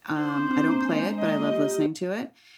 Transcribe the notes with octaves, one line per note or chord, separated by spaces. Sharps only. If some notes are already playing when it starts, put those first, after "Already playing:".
D#4 C5
D4
C4
D4
C4
A#3
G#3
G#3
A#3 D#5
F4
G4
F4
G4